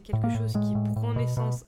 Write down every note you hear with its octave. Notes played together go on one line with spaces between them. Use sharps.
A2
A#3
A2
A2 G#3
A2
A2
B2
B2